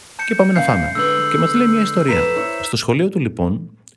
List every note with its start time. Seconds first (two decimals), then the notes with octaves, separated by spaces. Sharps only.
0.19 A5 G6 C#7
0.56 F#2 C#3 F5 G6 C7
0.95 D3 G#3 B4 E6 G6 F#7
2.08 F2 A4 B4 A#5 B6 E7
2.36 E4 C5 C#5